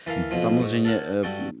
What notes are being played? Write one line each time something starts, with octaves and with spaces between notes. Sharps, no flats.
E3 A4 A#4 F5
F2 B2 F3
G#2 C#6
A4 A#4 F#5
G2 F#4 A4 G5 C#6